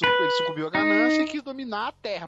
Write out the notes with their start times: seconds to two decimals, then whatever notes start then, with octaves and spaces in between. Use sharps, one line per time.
0.04 B4
0.75 D#4